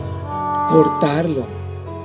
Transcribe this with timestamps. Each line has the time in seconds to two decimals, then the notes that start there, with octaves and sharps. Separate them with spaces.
0.23 D4